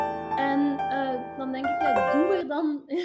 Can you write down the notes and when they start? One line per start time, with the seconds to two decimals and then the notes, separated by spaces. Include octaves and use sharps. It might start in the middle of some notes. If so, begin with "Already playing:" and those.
Already playing: E2 A3 D5 G5 A5
0.31 A5
0.37 G5
0.79 G5
1.64 F5
1.81 G5
1.86 F5
1.96 C5
2.07 D5